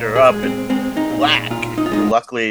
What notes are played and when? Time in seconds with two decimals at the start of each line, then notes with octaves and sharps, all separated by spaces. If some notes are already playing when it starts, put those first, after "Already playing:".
Already playing: A#2
0.16 G#4
0.30 G#3
0.43 C4
0.70 G#3 C4
0.97 D#4
1.10 A#2
1.50 A#2 F4
1.78 D#4
1.86 F4
1.92 G#3 D#4